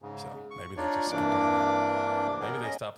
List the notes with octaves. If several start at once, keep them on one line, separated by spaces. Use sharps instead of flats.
G#2 C#3
C#6
D4 D#4 F4 C#5 D5
G2 C3 E3 A#3 D4 D6
B3 G#4 A#4
C#4 D#5